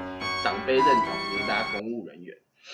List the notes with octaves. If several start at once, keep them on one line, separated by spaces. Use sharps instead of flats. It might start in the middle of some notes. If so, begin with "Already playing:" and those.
Already playing: F#2 C#4
F#2 C#6
G3
E3 B5
G3 C#6
C#2